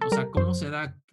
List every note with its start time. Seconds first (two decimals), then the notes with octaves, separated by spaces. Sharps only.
0.01 A4
0.12 G3 A#4
0.37 F#2 C5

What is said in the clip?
O sea, ¿cómo se da?